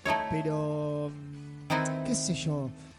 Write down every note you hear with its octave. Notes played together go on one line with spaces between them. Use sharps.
A3 D#4 E4 C#5
D#3 C4 D#4 E4 B4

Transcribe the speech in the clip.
pero, mm, qué sé yo.